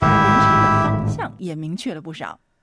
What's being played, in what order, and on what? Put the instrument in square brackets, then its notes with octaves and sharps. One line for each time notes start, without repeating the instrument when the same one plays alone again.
[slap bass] D1 G#1 G#3 [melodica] E4 G4 E5